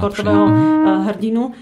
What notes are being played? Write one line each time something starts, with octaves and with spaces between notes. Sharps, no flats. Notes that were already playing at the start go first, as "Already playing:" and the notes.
D#4